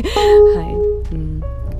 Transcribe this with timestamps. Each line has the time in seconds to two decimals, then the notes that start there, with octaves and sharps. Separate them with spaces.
0.16 G#4